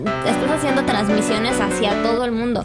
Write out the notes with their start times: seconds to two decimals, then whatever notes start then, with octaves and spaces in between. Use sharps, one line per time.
0.06 C3 E5
0.26 F#3 B3 D4 G5
0.47 C3 A5
0.68 F#3 B3 D4 G5
0.88 C3 F#5
1.09 F#3 B3 D4 D5
1.29 C3 E5
1.49 F#3 B3 D4 B4
1.71 F#3 C5
1.91 A3 D4 E5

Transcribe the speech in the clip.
estás haciendo transmisiones hacia todo el mundo.